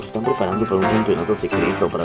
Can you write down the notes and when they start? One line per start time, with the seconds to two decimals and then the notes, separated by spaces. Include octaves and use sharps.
0.24 F#5 A5 C6
0.52 A#2 E6
0.82 A#1 A2 F#4 C5 F5 A#5
1.08 C2
1.51 G#1 G2 D4 G4 E7